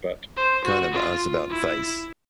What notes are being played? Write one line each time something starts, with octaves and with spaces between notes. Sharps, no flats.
C5
F#4
F4
E4